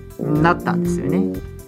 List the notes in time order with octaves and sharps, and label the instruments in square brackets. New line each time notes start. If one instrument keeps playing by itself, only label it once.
[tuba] A#1
F3
F#2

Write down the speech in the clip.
なったんですよね。